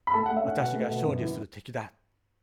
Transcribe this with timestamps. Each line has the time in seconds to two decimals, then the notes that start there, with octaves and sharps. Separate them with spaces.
0.07 B5
0.13 A3 A4 A5
0.26 F#5
0.30 A3
0.37 E5
0.44 C#4 F#5
0.59 B2 F#5
0.75 A3
0.91 B2
1.06 F#2
1.20 E3